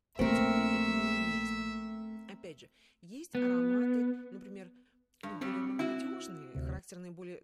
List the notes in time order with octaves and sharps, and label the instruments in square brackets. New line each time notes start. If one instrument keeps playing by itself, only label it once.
[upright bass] A#1 A#3 [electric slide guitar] A3 [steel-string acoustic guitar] C4 A#4 [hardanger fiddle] E5
[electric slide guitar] B3
[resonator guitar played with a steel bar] G2
[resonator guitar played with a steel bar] F#3 G3 [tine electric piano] C4
[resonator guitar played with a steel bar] E4 F#4
[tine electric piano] D2 C3